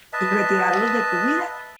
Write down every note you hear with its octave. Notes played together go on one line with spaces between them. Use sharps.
B4 D#5 E5 A5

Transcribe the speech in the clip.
retirarlos de tu vida